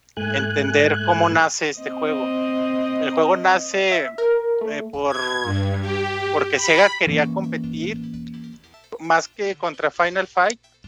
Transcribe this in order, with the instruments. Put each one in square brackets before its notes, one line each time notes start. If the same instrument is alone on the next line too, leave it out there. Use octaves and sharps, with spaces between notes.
[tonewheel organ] G#2 A3 G#5 F#6
[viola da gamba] C4 D#5
[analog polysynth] E5
A#4
A3
[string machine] G#6
G2
G4
B5
[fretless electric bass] E3 A#3 B3 C#4